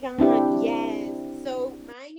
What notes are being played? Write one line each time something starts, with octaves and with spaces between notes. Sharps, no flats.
C4 D4 E4 G4